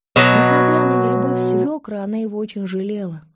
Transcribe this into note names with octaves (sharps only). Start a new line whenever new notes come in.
B2 F#3